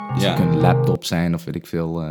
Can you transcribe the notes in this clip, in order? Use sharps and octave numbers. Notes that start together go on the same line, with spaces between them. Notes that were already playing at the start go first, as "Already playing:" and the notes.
Already playing: G#3 C#6
C3
D#3 G#3 C4
C3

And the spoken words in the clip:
Dus Ja. dat kunnen laptops zijn of weet ik veel,